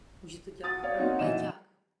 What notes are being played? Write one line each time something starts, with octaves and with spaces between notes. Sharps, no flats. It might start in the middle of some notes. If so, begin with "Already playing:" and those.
F#4 D#6 A6
C#5 D5 F5
A#3 C4 D#4 F#4
E3 F#4 D#5 E7